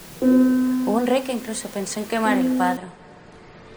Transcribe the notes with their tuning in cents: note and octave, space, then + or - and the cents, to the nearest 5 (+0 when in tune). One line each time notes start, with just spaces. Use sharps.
C4 -45
C4 -40